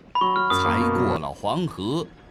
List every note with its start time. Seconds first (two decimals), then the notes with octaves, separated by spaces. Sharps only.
0.15 B5
0.21 F#3 C#6
0.36 F#3 F6
0.50 F#2 D#6
0.65 A#3
0.81 B2
0.96 F#3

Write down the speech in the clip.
才过了黄河，